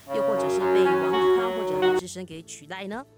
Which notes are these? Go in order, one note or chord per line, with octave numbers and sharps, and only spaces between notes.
C#3
F#2
F#2
F#2 C#4
F#3 F#4
F#3
D#3
F#4